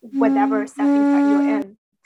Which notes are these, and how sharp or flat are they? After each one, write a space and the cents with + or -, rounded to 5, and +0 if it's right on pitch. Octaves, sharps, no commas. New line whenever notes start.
C#4 -30
C#4 +40